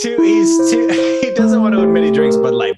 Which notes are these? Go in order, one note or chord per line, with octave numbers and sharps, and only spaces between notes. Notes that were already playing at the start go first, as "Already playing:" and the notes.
Already playing: G#4
E4
C5
C5
A3
G4
A#4